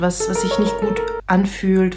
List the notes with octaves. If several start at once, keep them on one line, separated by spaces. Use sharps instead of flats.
A4
A#4
C#5
A#4
A4
A#4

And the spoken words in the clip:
was, was sich nicht gut anfühlt,